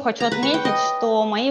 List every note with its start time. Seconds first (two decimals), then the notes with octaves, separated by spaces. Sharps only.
0.20 A#5
0.32 B4
0.43 C#6
0.54 G5
0.65 D#5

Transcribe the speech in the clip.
хочу отметить, что мои